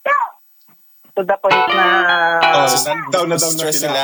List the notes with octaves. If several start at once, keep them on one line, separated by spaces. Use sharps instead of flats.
F#4 A4 B4 F#5
F4 D5 D#5
G#5
F#4 B4 G5 G#5 E6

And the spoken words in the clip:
to the point na Oh, nan- down na down na Stress sila, sila.